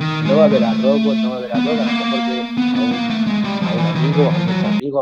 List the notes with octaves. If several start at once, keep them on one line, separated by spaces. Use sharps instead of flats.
D#3
G#3
A3
B3
A#3
A3
A#3
B3
B3
A#3
A3
G#3
G3
F3
E3
D#3
E3
F3
F#3
G#3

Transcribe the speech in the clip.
no va a ver a Robot, no va a ver a Dog, a lo mejor ve a un a un amigo, a un ex amigo,